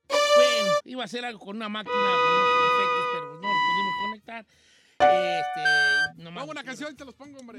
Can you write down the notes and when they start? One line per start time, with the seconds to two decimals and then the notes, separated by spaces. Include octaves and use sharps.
0.12 D5
1.89 B4 D#6
3.45 B5
5.00 D5 F#5
5.65 G6